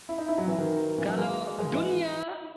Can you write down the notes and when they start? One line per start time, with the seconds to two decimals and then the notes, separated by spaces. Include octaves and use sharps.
0.09 E4
0.18 D#4
0.28 E4
0.38 F#3
0.48 E3
0.58 D#3
0.98 E3
1.08 F#3
1.18 G#3
1.58 G#3
1.73 E3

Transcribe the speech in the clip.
Kalau dunia